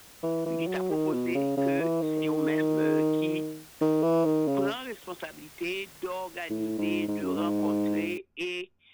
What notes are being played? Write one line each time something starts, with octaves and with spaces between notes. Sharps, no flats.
E3
E3
F#3
D#3
B2
C#3
C#3
E3
D#3
D#3
E3
D#3
C#3
A2
G#2
G#2
F#2
G#2